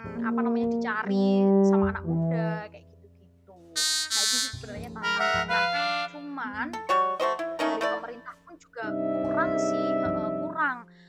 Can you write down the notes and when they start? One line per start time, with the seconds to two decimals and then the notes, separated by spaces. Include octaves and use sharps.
0.15 A#3
1.06 G3
2.05 E3
3.76 D#4
4.11 A3
5.03 A#4 B5
5.20 A#4 E5 F#5
5.50 B4 F5
5.74 D4
6.73 A4
6.89 G3 F#4 C#5
7.20 A3 F#4 C5 D#5
7.39 E4
7.59 A3 C#4 D#4 A#4
7.81 A3 E4 D5
8.83 G2 C3 D#4 D5 E5